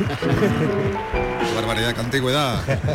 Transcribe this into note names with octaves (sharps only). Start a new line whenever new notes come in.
C#3 E3
A#2 D3
G#2 G3
A4
C2 F#3 B4 G5 D7
F4 A#4 G#5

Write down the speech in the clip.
Qué barbaridad, qué antigüedad.